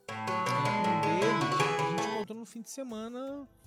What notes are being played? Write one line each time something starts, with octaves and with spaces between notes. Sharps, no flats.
A2
F#3
B2 D4
G#3
A2
G#3
D3 E4
D3 F#4
F#4
E3 G#4
E3
A3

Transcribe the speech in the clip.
é, um deles a gente encontrou no fim de semana